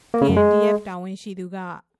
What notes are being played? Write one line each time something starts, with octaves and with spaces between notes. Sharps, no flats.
A#3
C#3
F#2
G#3